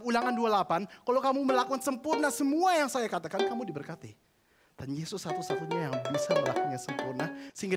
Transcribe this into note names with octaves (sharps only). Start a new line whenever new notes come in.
F#4
G4
A#4
G4
F#4
G4
A#4
E5
E5
D5
D5
C#5
E4
F#4
C#4
D4
C#4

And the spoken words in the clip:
ulangan 28. Kalau kamu melakukan sempurna semua yang saya katakan, kamu diberkati. Dan Yesus satu-satunya yang bisa melakukannya sempurna. Sehingga